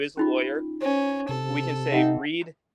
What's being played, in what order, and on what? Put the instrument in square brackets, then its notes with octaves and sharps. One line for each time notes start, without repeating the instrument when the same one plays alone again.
[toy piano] C#4 D#4 F4
[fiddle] C#4 [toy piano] C5
[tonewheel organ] C3 [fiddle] A4
[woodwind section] D#4 [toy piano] E5 F#5 G5